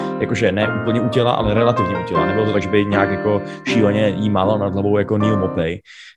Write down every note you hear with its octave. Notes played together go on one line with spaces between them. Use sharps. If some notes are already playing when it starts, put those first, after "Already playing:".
Already playing: D#3 G3 C4 F4
A#2 A3 C4 D#4 F5 F6
D#5 D#6
D5 D6
A#2 A3 C4 D#4
D#5 D#6
C5 C6
A#4 A#5
D#3 G3 D4 F4 C5 C6
D#3 G3 D4 F4
C3 G3 D4 F4
C3 G3 D4 F4
D3 F3 C4 D#4 D5 D6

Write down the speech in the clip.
jakože ne úplně u těla, ale relativně u těla. Nebylo to tak, že by nějak jako šíleně jí mával nad hlavou jako Neil Mopey.